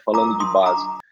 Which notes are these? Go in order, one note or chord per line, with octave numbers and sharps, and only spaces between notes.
F4 A#4 A#5 D6
C6 D#6
A#5 D6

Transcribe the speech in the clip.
Falando de base.